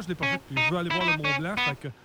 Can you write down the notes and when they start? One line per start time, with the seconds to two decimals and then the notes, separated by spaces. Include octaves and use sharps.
0.23 C#4
0.57 D#4
0.90 E4
1.01 E4
1.08 D#4
1.25 C#4
1.57 B3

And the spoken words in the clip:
je l'ai pas faite. Puis je veux aller voir le Mont Blanc. Fait que,